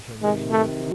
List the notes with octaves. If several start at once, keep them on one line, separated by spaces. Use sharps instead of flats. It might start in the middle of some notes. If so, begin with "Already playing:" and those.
C3 D#3 G#3
A3